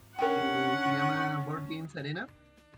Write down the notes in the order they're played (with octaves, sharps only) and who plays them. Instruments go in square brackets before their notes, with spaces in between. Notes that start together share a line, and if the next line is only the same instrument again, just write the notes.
[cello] C#4 D4 [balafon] A#4 G5 [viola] F#5